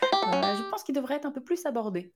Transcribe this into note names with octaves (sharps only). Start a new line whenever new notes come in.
C5
G4
A4
C#4
G4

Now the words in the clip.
je pense, qu'il devrait être un peu plus abordé.